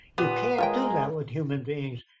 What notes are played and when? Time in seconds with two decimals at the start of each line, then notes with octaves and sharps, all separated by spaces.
0.18 A#2 B3 G4
0.58 G#3 F4 G#4 A#4 C#5 G5 G#5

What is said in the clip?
You can't do that with human beings.